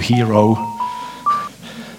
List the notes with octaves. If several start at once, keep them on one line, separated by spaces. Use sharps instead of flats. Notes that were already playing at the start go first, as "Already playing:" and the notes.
Already playing: F4 A#4
F#5
A#5
A#5
B5
D6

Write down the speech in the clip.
Hero.